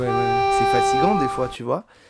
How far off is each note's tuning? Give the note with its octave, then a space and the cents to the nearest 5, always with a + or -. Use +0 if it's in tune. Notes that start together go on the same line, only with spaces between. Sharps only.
G4 +5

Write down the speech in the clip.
ouais, ouais, ouais. C'est fatigant des fois, tu vois.